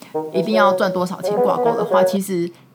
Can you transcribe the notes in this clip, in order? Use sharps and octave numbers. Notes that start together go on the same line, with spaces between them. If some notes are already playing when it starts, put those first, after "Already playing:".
D#3
E3
F#3
F#3
G#3
B3
C#4
B3
A#3
G#3
F#3